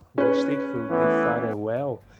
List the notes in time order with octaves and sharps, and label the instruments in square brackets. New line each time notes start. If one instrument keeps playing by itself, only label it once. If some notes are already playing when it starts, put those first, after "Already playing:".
[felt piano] C#4 B4
[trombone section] E3 A3 B3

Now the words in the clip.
gostei, que foi o The Farewell,